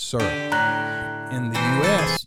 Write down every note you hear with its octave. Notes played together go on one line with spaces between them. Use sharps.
D3 G4
A2 A#5 F#6
C3 E3 C5
E3 A4
G#4